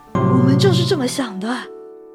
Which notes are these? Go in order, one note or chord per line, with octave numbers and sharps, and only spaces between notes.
A2 C3 F3 F#3 C6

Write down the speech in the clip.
我们就是这么想的。